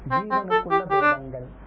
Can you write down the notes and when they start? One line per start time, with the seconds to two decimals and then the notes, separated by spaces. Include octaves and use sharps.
0.11 C4
0.31 C4
0.51 A4
0.71 G4
0.91 G4
1.01 D4